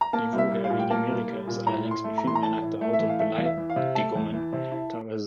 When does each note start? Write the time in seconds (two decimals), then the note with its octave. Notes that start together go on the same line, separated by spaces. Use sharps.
0.01 A#5
0.13 A#3 A5
0.32 C2
0.38 E5
0.51 G3
0.64 F5
0.70 A#2
0.79 G5
0.90 A#3 A5
1.08 C2
1.28 G3
1.47 A#2
1.66 A2 A#5
1.85 A2
1.91 C6
2.04 A3
2.18 A#5
2.24 E3 C6
2.35 A#5
2.43 A2 A5
2.62 A2
2.81 A3
2.93 E5
2.99 E3
3.09 F5
3.19 A3 E5
3.37 E2 F5
3.45 E5
3.57 E3
3.70 F5
3.76 C3
3.95 A3 A5
4.15 E2
4.34 E3
4.53 C3
4.72 E4